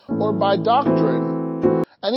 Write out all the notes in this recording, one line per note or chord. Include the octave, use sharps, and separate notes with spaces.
A2 E3 A3 C#4
E3 A3 C4 F#4
E3 A3 C4 F#4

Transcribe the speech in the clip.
or by doctrine? And